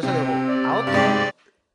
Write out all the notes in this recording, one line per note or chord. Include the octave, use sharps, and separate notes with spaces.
C3 C4
C4
D5
D5
G2
G#2 G4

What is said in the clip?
eso digo, a Otto